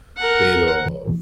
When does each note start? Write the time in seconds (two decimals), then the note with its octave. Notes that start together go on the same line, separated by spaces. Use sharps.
0.17 A#4 F#5